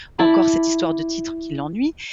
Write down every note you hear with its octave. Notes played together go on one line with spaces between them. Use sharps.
E4 D5 A5 B5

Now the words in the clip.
encore cette histoire de titre qui l'ennuie,